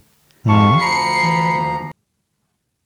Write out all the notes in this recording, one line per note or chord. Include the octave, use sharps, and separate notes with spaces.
F2 C3 G4 F5 A5 C#6
D2 F3 A#5 B5 C7 C#7
E3
D#2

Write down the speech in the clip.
Mhm.